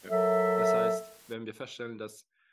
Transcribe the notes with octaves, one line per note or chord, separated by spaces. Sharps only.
F#3 A4 A#4 E5